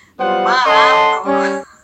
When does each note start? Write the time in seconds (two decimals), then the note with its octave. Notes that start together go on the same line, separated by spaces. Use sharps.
0.20 F#3 G3 B3 F4 C5 F#5
0.67 C#4 A4 D#5 F#5 A5 C6
1.25 G3 C#4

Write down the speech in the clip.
barato,